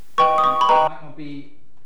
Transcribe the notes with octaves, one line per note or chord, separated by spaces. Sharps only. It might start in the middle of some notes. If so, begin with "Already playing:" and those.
B4 D#5 G5 C#6
D#6
C#6
B5
B4 D#5 G5 A#5